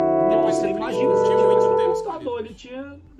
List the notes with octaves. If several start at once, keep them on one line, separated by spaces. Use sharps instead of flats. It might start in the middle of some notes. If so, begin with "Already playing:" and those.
Already playing: F2 D3 F3 E4 F#4
B2 G3 A4 B4